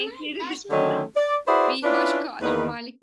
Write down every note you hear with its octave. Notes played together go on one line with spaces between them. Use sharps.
D3 D#3 F#3 A3 C#4 D#4
D5
E4 F#4 G#4 B4 C5 D5
C#4 D4 E4 F4 B4 D5
E2 D#3 B4